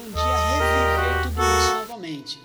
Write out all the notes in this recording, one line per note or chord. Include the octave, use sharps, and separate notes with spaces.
D#2 A4 D#5
A#2 G4 A#4
F#4
A#3 F#4 A4